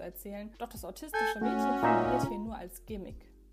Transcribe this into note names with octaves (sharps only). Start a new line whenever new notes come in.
A4 G#5 G6
A3 C#4 F#4
A#2 D#4 F4 E5 A#5